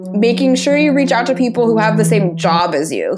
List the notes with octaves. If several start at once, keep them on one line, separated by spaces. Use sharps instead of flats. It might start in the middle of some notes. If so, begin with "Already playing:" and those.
Already playing: F#3
F3
E3
F3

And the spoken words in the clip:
making sure you reach out to people who have the same job as you.